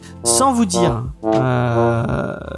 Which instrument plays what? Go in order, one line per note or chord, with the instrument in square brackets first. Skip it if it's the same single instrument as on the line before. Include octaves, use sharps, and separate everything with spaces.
[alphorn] A#2
A#2
A2
A#2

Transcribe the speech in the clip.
sans vous dire euh,